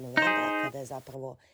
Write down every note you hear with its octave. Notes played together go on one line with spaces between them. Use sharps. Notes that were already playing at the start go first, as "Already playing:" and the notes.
D#4 G#4 C5